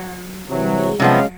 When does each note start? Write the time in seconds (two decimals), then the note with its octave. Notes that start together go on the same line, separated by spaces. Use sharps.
0.49 C3 E3 F#3
1.00 C3 F3 G#3 B3 C#4 F5